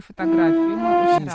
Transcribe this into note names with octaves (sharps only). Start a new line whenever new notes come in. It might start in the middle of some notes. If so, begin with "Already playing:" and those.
E4
F4